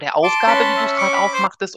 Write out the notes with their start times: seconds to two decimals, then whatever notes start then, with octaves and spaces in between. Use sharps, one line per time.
0.24 A5 C6 D6
0.48 C#4 B4
0.77 E5
0.98 C#6 D6
1.14 B5
1.34 C5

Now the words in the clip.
der Aufgabe, wie du es gerade aufmachtest.